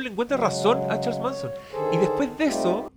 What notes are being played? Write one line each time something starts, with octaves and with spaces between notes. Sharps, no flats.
C#3 F#3 G#3
C#5
D3 D#3 G#4 A4 C5
G3 A3 C4 D#4 F4 G4